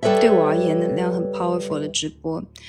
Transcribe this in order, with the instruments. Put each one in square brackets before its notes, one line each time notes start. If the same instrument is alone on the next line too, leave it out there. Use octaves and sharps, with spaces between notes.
[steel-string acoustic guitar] G3 A4 B4 C#5 E5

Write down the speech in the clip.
对我而言能量很 powerful 的直播，